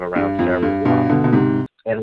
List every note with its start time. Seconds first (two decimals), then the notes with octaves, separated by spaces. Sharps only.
0.16 G2
0.39 F2
0.62 G2
0.85 G2 B2
1.09 B2 D3
1.24 B2
1.33 G#2 C3